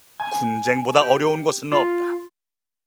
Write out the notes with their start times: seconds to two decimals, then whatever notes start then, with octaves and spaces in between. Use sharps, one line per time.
0.20 G#5
1.01 G4
1.72 F4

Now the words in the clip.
군쟁보다 어려운 것은 없다.